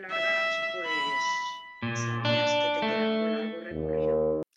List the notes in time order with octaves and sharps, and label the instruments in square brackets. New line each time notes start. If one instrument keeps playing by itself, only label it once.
[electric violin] E5
B5
[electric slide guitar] A#2
D4
A3
[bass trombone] D#2